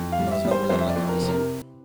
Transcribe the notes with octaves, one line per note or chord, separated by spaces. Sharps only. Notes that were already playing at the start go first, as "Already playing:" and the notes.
Already playing: F2
F5
G3
E5
G3
C5
F2 C5
E5
D5
F2
A#4
C3
A#4